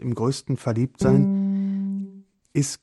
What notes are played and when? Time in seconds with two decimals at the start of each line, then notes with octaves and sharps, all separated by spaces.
1.01 G3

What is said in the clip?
im größten Verliebtsein ist